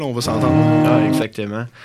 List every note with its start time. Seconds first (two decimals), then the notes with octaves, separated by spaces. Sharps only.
0.25 F#2 D#3
0.55 A#2
0.85 C3